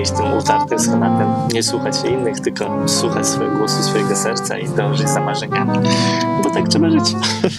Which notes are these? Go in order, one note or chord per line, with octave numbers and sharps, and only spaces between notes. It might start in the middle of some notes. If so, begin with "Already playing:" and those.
Already playing: F#2 D3 G3 C4
D4
C#4
D4
A2 F3 A#3 D#4
C#4
C4
D3 G3 C4 C#4
G#2 E3 G#3 C#4 D4
D#4
F4
G4
D3 G3 B3
D3 F3 A#3 C#4
G#4
A#2 G3 B3 G4
D#4
E4
G#2 F3 A3
F4
F#4
A4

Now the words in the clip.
iść tym utartym schematem, nie słuchać innych, tylko słuchać swojego głosu, swojego serca i dążyć za marzeniami, bo tak trzeba żyć.